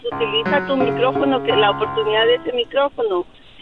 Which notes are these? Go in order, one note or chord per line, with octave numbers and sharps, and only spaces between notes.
C#2
F#3
C#3
C#3
C#2
C#2
E4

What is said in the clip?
Utiliza tu micrófono, que la oportunidad de ese micrófono